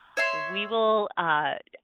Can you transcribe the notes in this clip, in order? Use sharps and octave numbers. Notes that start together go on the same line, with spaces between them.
C#5 E5 C6